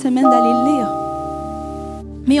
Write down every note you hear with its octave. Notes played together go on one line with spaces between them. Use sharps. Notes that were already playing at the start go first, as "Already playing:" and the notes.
E4 D#5 G5 D#6